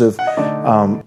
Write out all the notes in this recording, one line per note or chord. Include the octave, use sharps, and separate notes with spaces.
F#5
D#5
D3 A3 D#4 D5